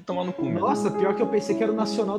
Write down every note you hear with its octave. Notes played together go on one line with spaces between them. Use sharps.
C#4
E4
G#3
G#4
C#4
E4
G#3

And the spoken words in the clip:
tomar no cu, mesmo. Nossa, pior que eu pensei que era o Nacional